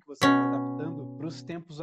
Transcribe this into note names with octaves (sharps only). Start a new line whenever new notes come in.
B2 C#4